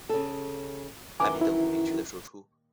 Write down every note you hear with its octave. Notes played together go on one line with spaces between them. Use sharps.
C#3 A4
F#2 D#3 E3 G#5 D6
E4